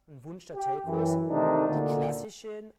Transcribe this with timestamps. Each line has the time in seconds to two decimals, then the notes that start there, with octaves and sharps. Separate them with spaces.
0.55 G4
0.86 F#2 E3
1.29 C3 D#3 A3 D4 D#4
1.67 D2 A#2 D3